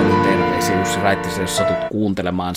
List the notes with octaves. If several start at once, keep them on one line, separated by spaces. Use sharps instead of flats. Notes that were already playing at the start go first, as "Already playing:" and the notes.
Already playing: G2 D3 F3 A#3
B5
F5
E5